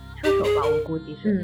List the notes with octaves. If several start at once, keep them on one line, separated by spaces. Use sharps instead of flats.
G4
G#4
A#4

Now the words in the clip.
车手吧，我估计是。